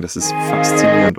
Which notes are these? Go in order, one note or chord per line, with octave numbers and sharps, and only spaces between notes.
D#3 C4 D#4 G#4 G#5
F5
F5
D#5